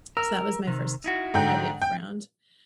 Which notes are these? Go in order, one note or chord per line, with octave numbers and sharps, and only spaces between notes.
A#4 E6
C3 D#3
D#4 E4 F#4
G#2 D3 G5
G5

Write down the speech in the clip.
So that was my first IVF round.